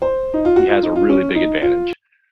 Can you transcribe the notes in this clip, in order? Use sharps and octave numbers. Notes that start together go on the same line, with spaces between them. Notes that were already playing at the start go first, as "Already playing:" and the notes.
C5
D#4
F4
F#4
F4
D#4
F4
C#4
D#4
F4